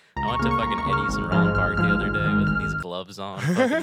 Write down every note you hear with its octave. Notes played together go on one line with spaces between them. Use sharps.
C#2 A#5
C#6
C#3 A#3 F6
C#6
C#2 A#5
C#6
C#3 A#3
F6
G#1
G#2 F3 G#3 F6
G#1 F6
G#2 F3 G#3 F6
G#1
G#2 D#3 G#3
G#1 F6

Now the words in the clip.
I went to fucking Eddie's in Roland Park the other day with these gloves on,